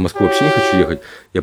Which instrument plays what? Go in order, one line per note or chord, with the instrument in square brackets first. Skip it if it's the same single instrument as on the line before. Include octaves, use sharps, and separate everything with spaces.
[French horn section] E4 F#4 C#5 [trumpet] G4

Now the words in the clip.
в Москву вообще не хочу ехать. Я